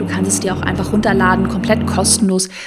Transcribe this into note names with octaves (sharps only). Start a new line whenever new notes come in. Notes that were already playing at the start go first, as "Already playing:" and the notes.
Already playing: G2 F3 G#3 D4
F1 F2 D3
D2 C3 D#3 A#3
F2 D3 G3 A#3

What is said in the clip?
Du kannst es dir auch einfach runterladen, komplett kostenlos